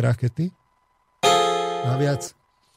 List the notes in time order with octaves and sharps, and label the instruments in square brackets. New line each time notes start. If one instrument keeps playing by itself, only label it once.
[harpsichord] F3 G#4 A4